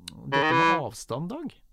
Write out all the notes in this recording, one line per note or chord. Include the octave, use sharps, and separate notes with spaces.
C#3
D#3
E3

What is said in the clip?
dette med avstand, Dag.